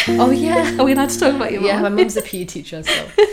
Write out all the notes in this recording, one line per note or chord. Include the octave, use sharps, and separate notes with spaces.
G2 A#3 F4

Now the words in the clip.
Oh yeah. Are we allowed to talk about your mum? Yeah, my mum's a PE teacher, so